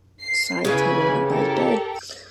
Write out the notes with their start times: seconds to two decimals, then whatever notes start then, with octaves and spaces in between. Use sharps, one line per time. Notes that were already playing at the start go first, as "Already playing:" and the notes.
0.21 C7
0.65 C#3 E3 B4 G#5 B5
1.23 G4 A4 A#4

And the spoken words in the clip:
side table on by his bed,